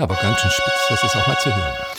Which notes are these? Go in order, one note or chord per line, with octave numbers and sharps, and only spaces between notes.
C#5 F#5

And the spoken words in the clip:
aber ganz schön spitz, das ist auch mal zu hören.